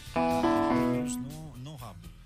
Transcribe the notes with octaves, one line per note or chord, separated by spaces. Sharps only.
E3 B3
D3 E4
B2 B3